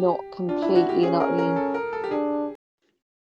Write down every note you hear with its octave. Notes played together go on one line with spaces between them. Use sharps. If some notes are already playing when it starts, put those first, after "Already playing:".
Already playing: G4
D4 F4
E4
F#4
G4
C#4 G#4
A#4
A#4
A4
A#4
A4
G4
D4 G#4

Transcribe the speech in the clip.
not completely and utterly